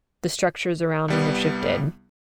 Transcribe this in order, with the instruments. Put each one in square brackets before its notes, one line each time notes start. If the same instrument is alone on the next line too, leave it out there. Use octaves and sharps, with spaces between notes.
[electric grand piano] C2 G3 B3